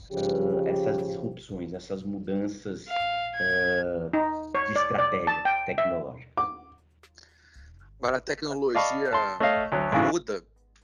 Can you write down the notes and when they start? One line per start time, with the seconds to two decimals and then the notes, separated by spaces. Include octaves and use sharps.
0.11 C#3 F3 G4
2.89 F5
3.35 G#6
4.13 D#4
4.55 C#5
4.76 D5
4.98 D5
5.27 A5
5.45 G5
5.78 E5
6.37 D6
8.75 D5 D#5 F5 A5 B5 C#6
9.13 A5 C6
9.40 A3 C#5 D#5 F5
9.72 D2 F#3
9.92 A1 G#2 C#3 E3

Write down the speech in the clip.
uh, essas disrupções, essas mudanças uh, de estratégia tecnológicas. Agora, a tecnologia muda